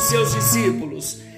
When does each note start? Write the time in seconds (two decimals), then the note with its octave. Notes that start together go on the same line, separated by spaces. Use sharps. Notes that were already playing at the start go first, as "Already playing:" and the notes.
Already playing: C#5
0.09 C#3
0.30 A#2 C#5
0.52 A#3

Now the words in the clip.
seus discípulos.